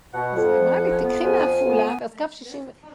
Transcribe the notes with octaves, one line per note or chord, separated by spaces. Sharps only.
B2 F#5
F2
F3
F2
B3
F2 G#5
F2
B3